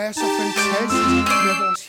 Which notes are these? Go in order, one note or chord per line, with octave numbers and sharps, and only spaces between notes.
D#4 G4 A5
G#3 A3 D5 G6
F2 C4 F4 E6
C#4 D5 G6 C7